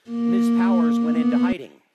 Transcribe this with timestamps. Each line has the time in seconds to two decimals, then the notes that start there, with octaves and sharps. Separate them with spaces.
0.11 A#3
1.06 B3